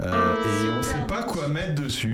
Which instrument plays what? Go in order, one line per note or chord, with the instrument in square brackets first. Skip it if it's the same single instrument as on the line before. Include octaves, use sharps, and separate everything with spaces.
[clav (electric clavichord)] A3 A#3 [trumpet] E4 [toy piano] D6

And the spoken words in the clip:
euh, et on ne sait pas quoi mettre dessus.